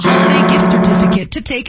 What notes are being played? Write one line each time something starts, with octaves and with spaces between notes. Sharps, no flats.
F3 F#3 A3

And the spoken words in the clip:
holiday gift certificate to take